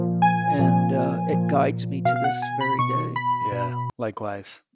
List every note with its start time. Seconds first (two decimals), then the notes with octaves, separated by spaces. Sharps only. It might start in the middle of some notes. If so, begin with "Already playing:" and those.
Already playing: A#2 F3
0.22 G#5
0.59 A#2 F3
1.32 A#2 F3
2.05 B2 F5
2.16 F5
2.24 F#5
2.42 G#5
2.61 B5
2.79 B2 C#6
3.16 B5
3.52 B2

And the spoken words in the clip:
And uh, it guides me to this very day. Yeah. Likewise.